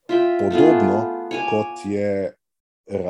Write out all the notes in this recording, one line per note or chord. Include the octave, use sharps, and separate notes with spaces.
F4 E5 G5
A3 B3 F4 G#4
C#5 G#5 D6